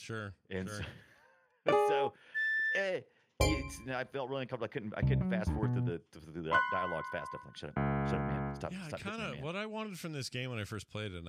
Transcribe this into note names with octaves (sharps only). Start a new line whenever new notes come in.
G#4 D5
A6
G#1 D2 G#2 C#4 C6 D7
C2
F#3
D2
B2
B5 C6 F#6
C#2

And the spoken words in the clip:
Sure. And sure. so, so eh, I felt really uncomfortable. I couldn't, I couldn't fast forward to the to the dialogues fast enough. Like, shut up, shut up, man. Stop. Yeah, kind of what I wanted from this game when I first played it, and